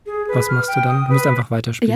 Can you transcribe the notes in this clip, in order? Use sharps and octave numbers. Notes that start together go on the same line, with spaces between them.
G#4
B4
F6
G5
D#6
B4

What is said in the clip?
Was machst du dann? Du musst einfach weiterspielen.